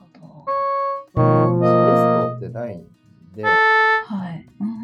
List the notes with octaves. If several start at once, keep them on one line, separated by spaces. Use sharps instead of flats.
C#5
B2 D#3 F3 A3 C#5
A#3 D#5
A4